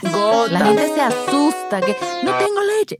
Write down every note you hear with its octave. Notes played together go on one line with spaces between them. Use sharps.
E4
C#4
G#4
D#4
B3
F#4
C5
F4
B2